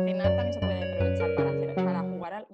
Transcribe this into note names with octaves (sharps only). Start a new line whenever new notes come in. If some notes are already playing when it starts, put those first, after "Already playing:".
Already playing: F#3 C#5
F#2 D5
F#2 D5
C#5
F#2 B4
A#4
C#3 A#4
F#3